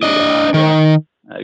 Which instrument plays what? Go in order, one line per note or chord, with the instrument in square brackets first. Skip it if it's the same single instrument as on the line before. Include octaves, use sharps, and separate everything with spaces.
[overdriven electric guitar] D4 D#5
D#3